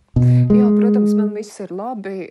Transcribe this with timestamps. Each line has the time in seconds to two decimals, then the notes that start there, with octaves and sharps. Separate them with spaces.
0.16 B2
0.50 G#3